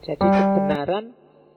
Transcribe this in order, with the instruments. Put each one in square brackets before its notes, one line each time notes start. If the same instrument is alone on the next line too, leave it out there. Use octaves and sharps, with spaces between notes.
[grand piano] G3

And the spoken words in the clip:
Jadi kebenaran